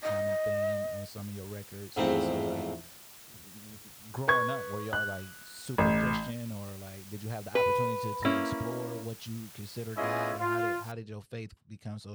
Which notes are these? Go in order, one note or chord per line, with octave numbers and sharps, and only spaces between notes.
D#5
E2 G#2 F3 A3 C4
B4 C#6 G#6
F#6
A1
B4
A#3 C#4 E4
B3 C#4 E4 F4 G#4 D#5
F4